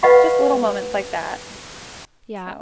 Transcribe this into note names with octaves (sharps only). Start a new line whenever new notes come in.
B4 D#5 F5 F#5 B5 C#6